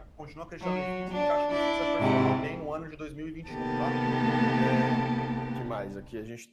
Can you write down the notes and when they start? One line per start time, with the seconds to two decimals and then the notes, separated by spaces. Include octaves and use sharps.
0.61 F#3
1.11 D4
1.50 D4 E4 D5
2.00 G#2 C3 E4
3.48 C3 D#3 A#3 B3 G4 A4